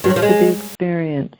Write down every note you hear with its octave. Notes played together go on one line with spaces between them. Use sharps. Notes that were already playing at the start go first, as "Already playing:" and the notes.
G2
F#3
F3
G#3